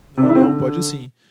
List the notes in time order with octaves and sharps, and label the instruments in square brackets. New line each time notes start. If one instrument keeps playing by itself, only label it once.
[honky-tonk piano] C3
D4
E4
C4
D3